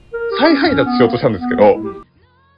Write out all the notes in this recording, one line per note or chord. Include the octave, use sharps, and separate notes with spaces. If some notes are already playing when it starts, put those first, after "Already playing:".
A#4
G4
C#4
C#4
B3
A#3
B3
G#3
E4
G4